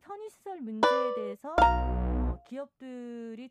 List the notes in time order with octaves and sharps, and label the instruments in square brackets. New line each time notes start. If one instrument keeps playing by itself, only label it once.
[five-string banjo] B4 D5
[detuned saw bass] B1 [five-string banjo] F5 A#5